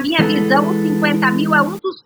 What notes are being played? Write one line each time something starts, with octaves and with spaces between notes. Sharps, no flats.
E3 G#3 B3 E4 A4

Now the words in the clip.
minha visão, os 50 mil é um dos,